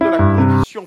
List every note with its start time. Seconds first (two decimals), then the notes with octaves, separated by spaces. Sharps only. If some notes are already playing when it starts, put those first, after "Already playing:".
0.01 E4
0.19 G2
0.38 C3